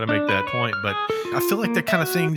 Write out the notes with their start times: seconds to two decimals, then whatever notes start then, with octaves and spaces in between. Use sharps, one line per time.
0.09 D4
0.29 B4
0.47 C#5
0.73 F6
0.88 G#4
1.10 A4
1.25 F4
1.64 A#3
1.88 E5
2.02 F#4